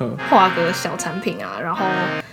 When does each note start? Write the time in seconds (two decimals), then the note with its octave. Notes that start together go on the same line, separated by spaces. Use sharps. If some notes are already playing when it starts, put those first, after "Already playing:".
0.17 C3 F#3 A#3 G#4
0.97 F4
1.75 C3 D#3 A#3 D#4